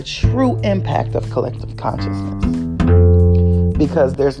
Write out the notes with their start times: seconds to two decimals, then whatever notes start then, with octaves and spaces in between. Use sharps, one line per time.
0.23 A2
1.98 G2
2.43 E2
2.80 E2
2.87 F2
3.75 F2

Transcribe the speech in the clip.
true impact of collective consciousness. Because there's